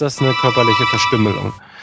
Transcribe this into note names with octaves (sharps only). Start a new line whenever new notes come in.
B5 D6 E6